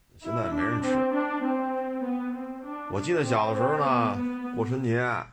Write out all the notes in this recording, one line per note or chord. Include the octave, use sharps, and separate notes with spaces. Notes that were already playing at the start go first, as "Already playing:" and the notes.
E4
D4
C4
D4
C4
B3
C4
D4
D4
C4
C4
B3
B3